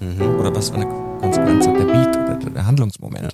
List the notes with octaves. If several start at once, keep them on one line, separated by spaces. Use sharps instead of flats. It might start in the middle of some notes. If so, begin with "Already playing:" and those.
B1 A2 E3 G4
F#4
F#4
C2 C3 E3 E4
D#4
F#4
G4
E4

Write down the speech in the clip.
Mhm. Oder was für eine Konsequenz hat der Beat oder der, Handlungsmoment?